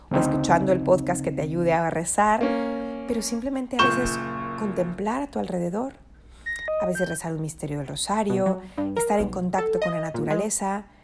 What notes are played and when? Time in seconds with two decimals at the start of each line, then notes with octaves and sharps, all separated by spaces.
0.11 D2 C#3 C4 D#4
2.41 A#3 C#4
3.79 F#1 A#2 C#6 G6 E7 G7
6.46 A#6
6.68 D#5
6.95 G6
8.30 B2
8.46 F#3
8.78 G2
8.96 A#4
9.20 B1
9.58 A4
9.82 D#5
10.14 A#2
10.30 G#3